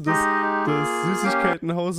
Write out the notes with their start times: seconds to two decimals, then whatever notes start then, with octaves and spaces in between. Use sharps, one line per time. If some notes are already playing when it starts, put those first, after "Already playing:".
0.07 G#3 D#4 G4 D#5
0.65 A#3 F4 G#4
1.24 A#3 C#4 G4 F5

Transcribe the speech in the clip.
dass das Süßigkeitenhaus